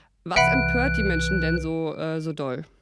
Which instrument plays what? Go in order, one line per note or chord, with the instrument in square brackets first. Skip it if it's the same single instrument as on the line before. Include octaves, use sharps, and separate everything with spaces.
[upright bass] C2 [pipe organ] E3 F#6 [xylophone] E5 F#5 B5 [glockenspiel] D7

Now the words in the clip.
Was empört die Menschen denn so, äh, so doll?